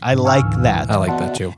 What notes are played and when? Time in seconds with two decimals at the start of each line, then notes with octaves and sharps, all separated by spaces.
0.12 G#2 F3 D4
0.24 F5 G#5 C#6 E6 F6
0.41 D2 G#2 D3 E3
0.65 E3
0.90 D#5 E5
1.08 B3 F#4 D5 F#5 A5 C6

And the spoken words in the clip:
I like that. I like that too.